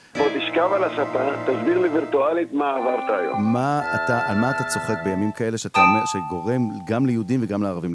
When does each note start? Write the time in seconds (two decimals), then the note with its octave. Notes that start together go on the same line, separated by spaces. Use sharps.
0.15 A#2 F3 D#4 E4 D5 E5 F5 G#5
2.75 C4 D4 G5
3.79 E2 E5 A5 F6
5.74 G5 A5 D#6